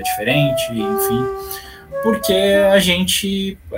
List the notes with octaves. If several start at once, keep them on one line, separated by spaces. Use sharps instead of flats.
F#5
E5
G4
C#5
E5
D#4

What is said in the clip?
diferente, enfim porque a gente,